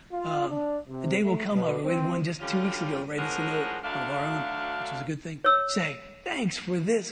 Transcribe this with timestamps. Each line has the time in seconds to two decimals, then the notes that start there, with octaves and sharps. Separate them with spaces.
0.13 F4
0.49 D4
0.89 C3
1.23 A3
1.53 B2
1.84 C4
2.40 D3 G3 C#4 F4
3.17 A2 F3 G#3 C#4 A#4 F#5
3.84 D2 F#3 A3 D4 F5
5.44 C#5 E6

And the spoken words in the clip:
Um, a day will come, however, we had one just two weeks ago write us a note, one of our own, which was a good thing. Say, thanks for this.